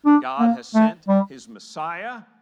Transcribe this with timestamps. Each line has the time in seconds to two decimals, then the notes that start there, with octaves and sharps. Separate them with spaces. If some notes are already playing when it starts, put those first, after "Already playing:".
0.05 D4
0.39 A#3
0.75 A3
1.08 G3